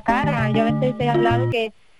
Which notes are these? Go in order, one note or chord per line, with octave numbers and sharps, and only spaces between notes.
A3 C4
D#3 A3
C3 A3
A3 D4
D3
A3
D3
C4 F4
A#2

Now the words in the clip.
cara. Yo a veces he hablado que